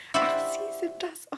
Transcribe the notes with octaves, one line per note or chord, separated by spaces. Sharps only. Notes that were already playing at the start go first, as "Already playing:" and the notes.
E4 F#4 G4 C5 D5 E5